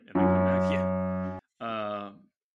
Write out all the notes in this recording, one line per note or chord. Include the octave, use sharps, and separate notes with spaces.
F#2